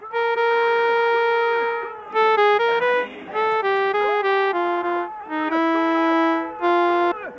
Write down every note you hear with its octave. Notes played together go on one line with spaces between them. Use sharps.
A#4
A#4
A4
G#4
A#4
B4
A4
G4
G#4
G4
F4
F4
D#4
E4
F4